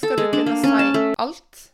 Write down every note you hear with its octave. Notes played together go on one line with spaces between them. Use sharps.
A4
G#3
D4
A#3
C#4
A5
A3